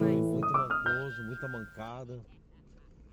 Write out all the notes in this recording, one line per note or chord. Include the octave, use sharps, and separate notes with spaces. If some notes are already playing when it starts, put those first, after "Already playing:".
Already playing: A2 E3 A3
D#6
D6 E6
D#6 F6
F6 G6